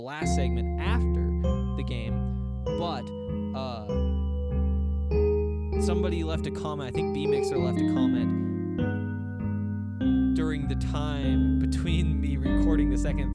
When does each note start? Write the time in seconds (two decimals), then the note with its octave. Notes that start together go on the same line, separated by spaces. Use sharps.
0.22 D2 C3 F3 F4
0.83 D2 C3 F3
1.44 C2 B2 G3 C5
2.05 C2 B2 G3
2.66 F2 D#3 G#3 B4
3.28 F2 D#3 G#3
3.89 D2 C3 G3 B4
4.50 D2 C3 G3
5.11 D#2 D#3 G#3 G#4
5.72 D#2 D#3 G#3 G4
6.33 F2 D#3 G#3
6.95 F2 D#3 G#3 G4
7.25 G#4
7.36 G4
7.56 G2 F3 G#3 F4
7.77 D#4
7.96 C4
8.17 G2 F3 G#3
8.78 G2 D#3 G#3 B3
9.40 G2 D#3 G#3
10.01 C2 B2 G3 C4
10.62 C2 B2 G3
11.23 D2 D3 G#3 C4
11.84 D2 D3 G#3
12.45 G1 F2 D#3 G3 D4
13.07 G1 F2 D#3 G3